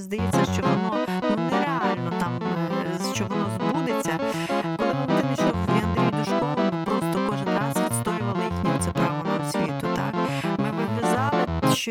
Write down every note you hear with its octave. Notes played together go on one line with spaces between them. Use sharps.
F#2
C#3 F3 G#3 C4
F#2
C#3 F3 G#3 C4
F#3
B3 D#4
F#3
B3 D#4
E3
G3 A#3 D4 F#4
E3
G3 A#3 D4 F#4
B2
F#3 A3
B2
F#3 A3
E3
G3 C4
E3
G3 C4
A2
E3 G#3 B3
A2
E3 G#3 B3
E3
A3 C#4
E3
A3 C#4
E3
G#3 C#4 F4
E3
G#3 C#4 F4
C#3
E3 G3 B3 D#4
C#3
E3 G3 B3 D#4
F2
C3 F3 G#3
F2
C3 F3 G#3
D3
G3 B3 E4
D3
G3 B3 E4
E3
G3 C4
E3
G3 C4
C#3
F#3 A#3 D#4
C#3
F#3 A#3 D#4
A#2
F3 A3
A#2
F3 A3
F2
C#3 E3 G#3 C4
F2
C#3 E3 G#3 C4
D3
G3 A#3 D4
D3
G3 A#3 D4
C#3
F3 A3 C4
C#3
F3 A3 C4
C#3
E3 G3
C#3
E3 G3
A2
F3 A3 D4 F#4
A2
F3 A3 D4 F#4
E2
C3 D#3 G#3 C4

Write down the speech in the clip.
здається, що воно ну нереально там, е, що воно збудеться. Коли Валентин йшов і Андрій до школи, ми просто кожен раз відстоювали їхнє оце право на освіту. Так? Ми вигризали, що